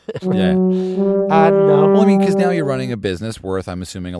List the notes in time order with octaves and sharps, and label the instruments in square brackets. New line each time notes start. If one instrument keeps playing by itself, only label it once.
[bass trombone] F#3
G3
G3